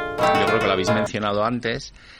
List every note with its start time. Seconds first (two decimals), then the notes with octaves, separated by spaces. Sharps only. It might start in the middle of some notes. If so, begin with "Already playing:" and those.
Already playing: D3 G#3 F4
0.18 B2 F#3 A3 G4
0.35 F#4
0.47 F4
0.61 F#4
0.87 B2 G#3 F4